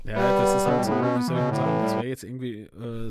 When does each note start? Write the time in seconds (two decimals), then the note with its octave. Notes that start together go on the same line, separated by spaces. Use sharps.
0.16 G3 B3
0.65 B2 B3
0.78 G3
0.82 A2
0.91 B3
0.99 B2 C#4
1.16 B3
1.28 E3
1.32 B2
1.40 C#3
1.48 A2 D3
1.66 E3
1.83 G3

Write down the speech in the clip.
Ja, das ist halt so, wie soll ich denn sagen, es wäre jetzt irgendwie äh,